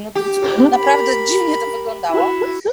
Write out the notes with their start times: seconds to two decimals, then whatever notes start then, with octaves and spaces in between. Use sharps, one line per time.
0.15 G4
0.76 A#4 B5
2.09 E4 F#4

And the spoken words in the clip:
No to, to naprawdę dziwnie to wyglądało.